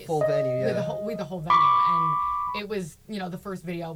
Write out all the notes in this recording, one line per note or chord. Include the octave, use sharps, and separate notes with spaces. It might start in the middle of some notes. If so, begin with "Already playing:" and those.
D#5
B5 C#6 D6